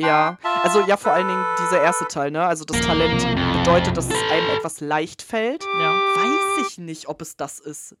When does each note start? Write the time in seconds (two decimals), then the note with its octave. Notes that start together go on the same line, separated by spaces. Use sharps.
0.03 D4 G5 C6
0.44 F4 E5 A5
1.04 A4 B4
2.73 D#1 A#1 A#3
3.11 B1 C3 F3
3.36 F2
4.11 A4 B4
5.65 G4 D6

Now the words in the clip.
Ja, also ja, vor allen Dingen dieser erste Teil, ne? Also das Talent mhm. bedeutet, dass es einem etwas leicht fällt. Ja. Weiß ich nicht, ob es das ist.